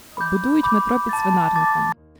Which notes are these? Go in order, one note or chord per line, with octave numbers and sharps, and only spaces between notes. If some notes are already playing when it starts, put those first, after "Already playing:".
B5 D6 G6
B5 D6 G6
A5 D6 A6
A5 D6 A6